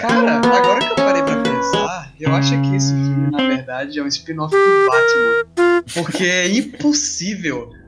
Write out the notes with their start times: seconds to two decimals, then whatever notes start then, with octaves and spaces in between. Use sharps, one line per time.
0.09 A#3
0.43 B3
0.64 A#5
0.81 E5
0.97 C#4
1.27 A#3
1.45 B4
1.73 G#3
2.26 C#3
3.39 C4
4.52 G4
4.92 A#4
5.57 F4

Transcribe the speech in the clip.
Cara, agora que eu parei pra pensar, eu acho que esse filme, na verdade, é um spin-off do Batman. Porque é impossível